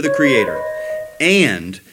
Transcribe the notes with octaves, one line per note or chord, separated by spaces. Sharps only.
C#5
C#5
C5
B4
D#5